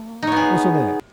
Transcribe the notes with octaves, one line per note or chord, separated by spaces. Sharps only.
B3 D#4 G#4 C#5